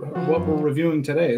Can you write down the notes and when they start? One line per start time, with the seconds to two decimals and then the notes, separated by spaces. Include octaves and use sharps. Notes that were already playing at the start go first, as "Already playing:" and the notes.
0.15 F3 F#4
0.36 F#2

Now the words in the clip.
what we're reviewing today.